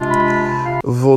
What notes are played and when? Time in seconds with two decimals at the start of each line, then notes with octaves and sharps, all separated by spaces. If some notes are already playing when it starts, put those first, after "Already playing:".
Already playing: C3 G#3 D4 F4
0.09 B5
0.65 C3 F4 F5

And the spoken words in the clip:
Vou